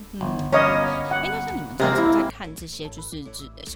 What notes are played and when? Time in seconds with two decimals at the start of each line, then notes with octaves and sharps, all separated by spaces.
0.21 G1
0.52 A#3 B3 C#4 C#5 D#5
1.11 F#5
1.80 C3 G#3 A#3 C4
1.98 E4